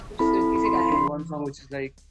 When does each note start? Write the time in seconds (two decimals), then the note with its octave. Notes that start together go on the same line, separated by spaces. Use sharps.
0.19 C4 E4 A4 B5
0.56 B5
0.65 C6
0.76 B5
0.92 D4 C6